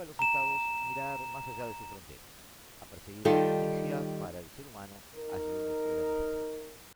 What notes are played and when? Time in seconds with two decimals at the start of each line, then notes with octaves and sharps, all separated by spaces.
0.19 A#5 E7
3.25 D#3 G3 D#4 F4 A4
5.15 D#4 A#4